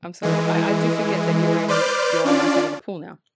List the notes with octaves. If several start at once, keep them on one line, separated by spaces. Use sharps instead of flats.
E3 G#3
B4 C5 D5 D6 F6 G6
C#4 D4 F4 D5